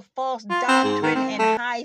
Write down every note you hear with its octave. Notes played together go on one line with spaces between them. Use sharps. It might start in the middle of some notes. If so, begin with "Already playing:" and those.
F4
C4
G#2
D#3
C4
A3